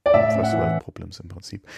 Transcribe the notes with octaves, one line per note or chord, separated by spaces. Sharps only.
D5
A2 E5
C#4
F#5
E3